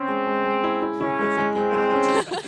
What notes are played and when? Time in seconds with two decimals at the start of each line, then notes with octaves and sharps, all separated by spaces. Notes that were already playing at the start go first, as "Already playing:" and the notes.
Already playing: C4 C#4
0.08 G#3
0.27 G#3
0.45 G#3
0.64 E4
0.82 E4
1.01 C#4 E4
1.19 G#3
1.37 G#3
1.56 G#3 C4
1.74 G#3
1.93 C#4